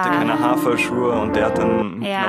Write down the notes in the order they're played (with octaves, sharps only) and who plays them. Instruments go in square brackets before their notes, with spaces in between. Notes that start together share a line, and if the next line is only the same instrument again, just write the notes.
[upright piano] D3 [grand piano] D4
[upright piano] D#4
F3
G1
G1
F2
[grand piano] D4
[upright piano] C2 [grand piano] C4
[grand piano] F3 [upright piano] A#3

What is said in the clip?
hatte keine Haferschuhe und der hat dann Ja.